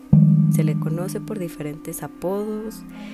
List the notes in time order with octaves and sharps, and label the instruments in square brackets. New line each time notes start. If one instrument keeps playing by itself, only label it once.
[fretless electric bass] D#3 F3 G3 G#3